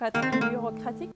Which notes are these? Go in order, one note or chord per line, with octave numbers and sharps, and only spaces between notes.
D#3 A#3
C4
A3 C4
A#3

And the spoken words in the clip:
bureaucratiques.